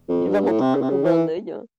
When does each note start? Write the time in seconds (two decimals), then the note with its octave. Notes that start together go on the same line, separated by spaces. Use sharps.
0.09 F2
0.28 G2
0.47 A2
0.60 C3
0.75 C#3
0.82 C3
0.89 C#3
1.04 E3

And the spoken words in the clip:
il va m'en tomber un œil.